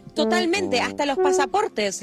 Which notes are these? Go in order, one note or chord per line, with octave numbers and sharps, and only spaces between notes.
A3
G2
F#4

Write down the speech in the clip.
Totalmente, hasta los pasaportes.